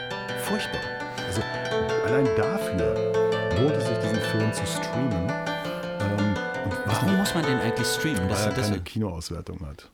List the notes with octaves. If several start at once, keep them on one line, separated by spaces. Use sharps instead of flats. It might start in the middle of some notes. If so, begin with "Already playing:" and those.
Already playing: B2 G5
G3 A5
B2 G5
B2 A5
B2 G5
A5
B2
D4
B2 G5
E4
A5
B2
G5
A3
A3 F5
A3
E4
E4
F3
A2
F3
A3
A2 D5
F3
E5
A2
A5
F3
E3 A5
G5
E3 A5
G3
E3
D4
E3
E3
D4
D4 G5
F3
F3
D4
D4 F5
B3
C3
B3
D4 E5
B3 D5
B2 C5
B3 A4
B2
B3
B3
B2
E4
E4